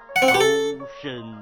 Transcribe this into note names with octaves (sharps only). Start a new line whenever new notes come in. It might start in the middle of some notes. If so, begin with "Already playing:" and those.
F#5
C4
F#5
G4
A4